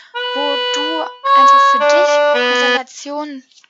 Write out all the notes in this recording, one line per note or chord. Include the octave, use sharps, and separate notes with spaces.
B4
C#5
D4
D4
B3